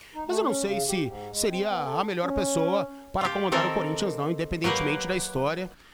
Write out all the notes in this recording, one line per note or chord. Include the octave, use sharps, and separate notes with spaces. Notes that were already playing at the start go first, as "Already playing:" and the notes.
D#4
A3
C#4
C#3
G4
G#2
G#3
C4
B3
A4
C#4
F4 G4
D#3 C4 A4 A#4
F#3 A#3 G4 A#4 B4